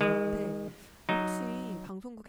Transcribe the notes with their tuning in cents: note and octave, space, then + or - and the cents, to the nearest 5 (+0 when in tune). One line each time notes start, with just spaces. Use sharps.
D#3 +20 G#3 -30
F#3 +0 D#4 +0